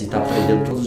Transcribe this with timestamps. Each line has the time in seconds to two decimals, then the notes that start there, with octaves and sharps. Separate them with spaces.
0.10 C#3